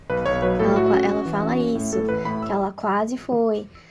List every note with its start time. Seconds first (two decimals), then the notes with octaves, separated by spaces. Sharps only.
0.10 B1 B4
0.26 B1 C#5
0.42 F#3 B4
0.59 A2 A4
0.76 A3 F#4
0.92 C#4
1.09 C#4
1.26 E3
1.43 C#4
1.60 C#4
1.75 A2
1.92 A2 A4
2.09 A1 B4
2.25 A2 B5
2.42 E6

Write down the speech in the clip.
Ela, ela fala isso, que ela quase foi.